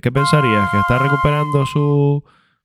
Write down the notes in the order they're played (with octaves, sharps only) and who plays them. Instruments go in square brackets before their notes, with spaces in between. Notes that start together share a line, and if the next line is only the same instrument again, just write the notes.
[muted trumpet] F5 [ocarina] C6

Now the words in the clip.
¿Qué pensarías? ¿Que está recuperando su